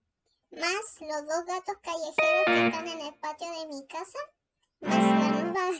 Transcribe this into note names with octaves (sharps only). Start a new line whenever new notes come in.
D#5
A#3 F4
C3 G3 A3 C4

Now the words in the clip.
más los dos gatos callejeros que están en el patio de mi casa, más la nueva